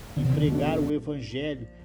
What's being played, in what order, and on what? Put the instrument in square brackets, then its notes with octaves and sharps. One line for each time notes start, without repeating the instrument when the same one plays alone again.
[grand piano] E2 [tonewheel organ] D3
[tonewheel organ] C3
D3
[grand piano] B2 A3 D4